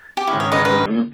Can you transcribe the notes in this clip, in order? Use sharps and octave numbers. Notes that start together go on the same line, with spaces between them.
G4
G#2 D#3 G#3 C#4 E4
C#5
B4 D#5
B4 D#5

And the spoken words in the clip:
they mm-hmm.